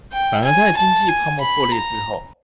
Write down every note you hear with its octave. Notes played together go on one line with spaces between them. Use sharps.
G5
G#5
A5
G#5
B5
A#5